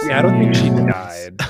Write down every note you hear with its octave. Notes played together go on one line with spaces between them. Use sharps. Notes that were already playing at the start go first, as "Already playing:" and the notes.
Already playing: A4
B2 F#3 A3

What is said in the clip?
Yeah, I don't think she ones. died.